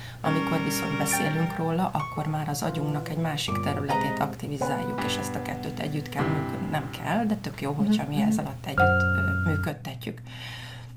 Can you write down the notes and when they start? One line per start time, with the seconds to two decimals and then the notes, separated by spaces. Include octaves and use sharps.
0.25 G3 C#4 A#4
1.11 G5 A6 D7
2.00 C#6
2.16 A4
2.69 E3 F4
3.48 G1 A#2 D6
3.89 C3 G#3 B4 D#5 A#5
4.61 B3
4.98 G2
6.18 G2 C3 E3
8.78 F#2 C5 F#5 F6